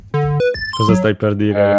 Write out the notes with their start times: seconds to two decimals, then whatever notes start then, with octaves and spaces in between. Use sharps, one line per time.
0.14 D3
0.40 B4
0.54 A6
0.73 C6
0.89 F#3